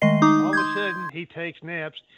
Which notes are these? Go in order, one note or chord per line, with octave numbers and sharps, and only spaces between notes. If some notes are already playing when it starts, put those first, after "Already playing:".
D#3 G#3 A3 D#5 C7
D#4 D6 D#6
C6 G6 G#6